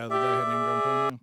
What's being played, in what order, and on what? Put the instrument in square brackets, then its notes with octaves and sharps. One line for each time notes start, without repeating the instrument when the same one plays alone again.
[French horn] G4 [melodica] D5 E5
[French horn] G#4